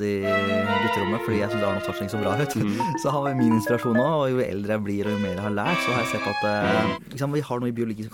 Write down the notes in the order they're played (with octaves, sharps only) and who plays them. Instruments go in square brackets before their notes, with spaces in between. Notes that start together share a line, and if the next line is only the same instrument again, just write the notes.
[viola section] A3 E5
A#4 B4 F5 A#5 B5
F4 A4 A#4
F4 D#5 F5
C#4 G#4 F#5
[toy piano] A#5
E4
C6
F5
D#4
B5
D5
D#6
D#5
[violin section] B4
[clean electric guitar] C4 E4 [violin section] C#5 D#5 D6
[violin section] G#5
[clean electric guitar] F#2 F3 D#4 [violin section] E4 B4 C6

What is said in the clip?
i gutterommet fordi jeg syns Arnold Schwarzenegger så bra ut. Så han var min inspirasjon òg, og jo eldre jeg blir og jo mer jeg har lært, så har jeg sett at uh, liksom, vi har noe i biologi som